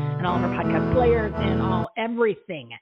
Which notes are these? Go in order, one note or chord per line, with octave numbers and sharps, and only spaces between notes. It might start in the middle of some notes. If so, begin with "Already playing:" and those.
Already playing: B2 D3
E2 B2 G3 B3
E2 B2 E3 A3
D2
E2 B2 E3 A3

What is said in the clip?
and all of our podcast players and all everything.